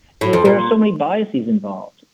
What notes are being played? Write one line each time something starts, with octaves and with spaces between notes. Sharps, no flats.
A2
F2
A#2